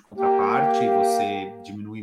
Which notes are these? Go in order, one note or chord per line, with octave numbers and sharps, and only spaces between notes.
A#3 G4